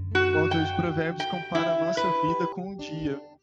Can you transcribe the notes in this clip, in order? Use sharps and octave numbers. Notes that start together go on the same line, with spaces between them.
F#4
G5
G5
E4
B4